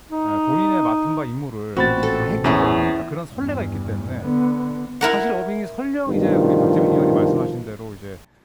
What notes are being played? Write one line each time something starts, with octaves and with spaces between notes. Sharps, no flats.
D#4
A1 A#2 C4 F#4 B5 A6
A4
E2 C#4 E4 G#4
E2 G2
D3 B3
E4 A#4 F#5
A1 G2 B2 D#3 F3